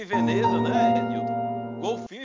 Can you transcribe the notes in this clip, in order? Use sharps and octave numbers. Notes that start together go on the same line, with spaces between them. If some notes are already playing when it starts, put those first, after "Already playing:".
A#2 A#5
G3
A#2 A#5
B3
A#2 F5